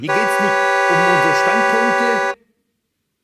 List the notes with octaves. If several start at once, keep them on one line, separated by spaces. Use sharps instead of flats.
G4 B4 C#5